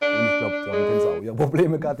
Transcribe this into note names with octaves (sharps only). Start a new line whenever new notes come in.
D4
D4
G#3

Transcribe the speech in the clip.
Und ich glaube, damit hätten sie auch ihre Probleme gehabt.